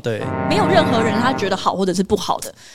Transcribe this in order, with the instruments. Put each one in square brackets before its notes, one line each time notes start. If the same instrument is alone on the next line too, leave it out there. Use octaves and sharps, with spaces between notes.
[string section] F#2 A2 D#3 [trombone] C3